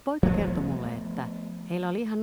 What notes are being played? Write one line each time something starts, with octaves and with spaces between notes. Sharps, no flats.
F3 A3 B3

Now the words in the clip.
poika kertoi mulle, että heillä oli ihan